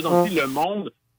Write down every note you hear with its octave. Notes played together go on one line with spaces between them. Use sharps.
F3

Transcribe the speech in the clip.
Donc, si Le Monde